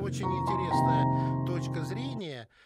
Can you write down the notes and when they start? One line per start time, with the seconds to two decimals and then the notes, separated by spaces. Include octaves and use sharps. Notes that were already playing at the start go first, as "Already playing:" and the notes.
Already playing: F2 C3 D#3 A#3
0.23 F2 A#5 C#6
0.47 G#5 C6
0.71 C3 D#3 A#3 G5 A#5